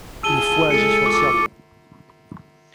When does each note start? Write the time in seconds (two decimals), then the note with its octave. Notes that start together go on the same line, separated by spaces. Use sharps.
0.23 F4 G#4 A5 E6 D#7 G7
0.70 G#3 A4 E6 C#7
1.05 F4 C#6 D6